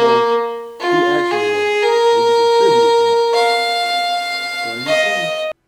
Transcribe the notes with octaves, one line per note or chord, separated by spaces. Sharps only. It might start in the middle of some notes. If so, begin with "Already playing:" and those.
Already playing: A#3
F4
G#4
A#4
F5
D#5